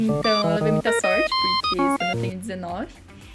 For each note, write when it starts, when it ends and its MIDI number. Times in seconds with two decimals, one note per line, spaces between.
0.09 0.21 50
0.24 0.42 86
0.44 0.56 52
0.61 0.80 51
0.87 0.99 70
1.04 1.27 75
1.32 1.60 84
1.64 1.73 87
1.79 1.96 61
2.00 2.13 77
2.14 2.29 46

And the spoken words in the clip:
Então, eu levei muita sorte, porque ano eu tenho 19.